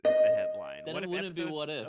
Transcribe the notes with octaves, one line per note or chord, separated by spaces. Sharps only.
D#5